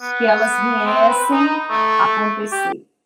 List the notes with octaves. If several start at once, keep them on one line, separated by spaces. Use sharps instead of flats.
B3
C4
B4
D#4
A3
G4